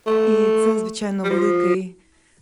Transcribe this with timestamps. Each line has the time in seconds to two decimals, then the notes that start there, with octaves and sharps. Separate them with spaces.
0.07 A3
1.24 G3
1.30 F3